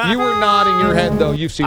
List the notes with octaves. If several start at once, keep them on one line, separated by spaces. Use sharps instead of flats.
G#4 D#6
D2 G#3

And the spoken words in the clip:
You were nodding your head though. You've seen.